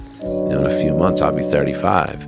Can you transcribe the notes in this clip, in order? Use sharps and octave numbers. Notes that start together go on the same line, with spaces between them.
F#3 D4 B4 C#5 D#5